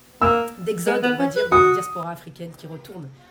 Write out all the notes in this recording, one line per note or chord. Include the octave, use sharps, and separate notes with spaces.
A#3 E6
G#3
B3
C#4
B4
F#4 D#6